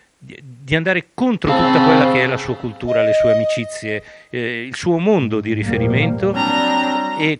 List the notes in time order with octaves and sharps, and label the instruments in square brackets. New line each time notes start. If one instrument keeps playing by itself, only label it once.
[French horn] C4 [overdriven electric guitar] G#4 F5 [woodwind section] A5 E6
[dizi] D#5
[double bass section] G#2
E2 A#2 F3 G3 A#3
[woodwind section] F#3 G3 C4 [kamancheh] D4 A#5